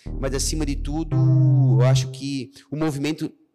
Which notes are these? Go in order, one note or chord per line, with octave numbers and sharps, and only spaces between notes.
D#1
C3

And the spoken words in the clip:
Mas acima de tudo, eu acho que o movimento